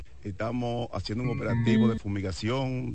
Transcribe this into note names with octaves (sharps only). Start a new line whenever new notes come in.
C#3
A#2
A3